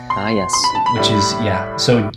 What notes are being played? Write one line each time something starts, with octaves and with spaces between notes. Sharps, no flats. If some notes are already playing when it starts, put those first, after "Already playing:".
Already playing: B2
C6
C6
B5
A5
B5
A2 G3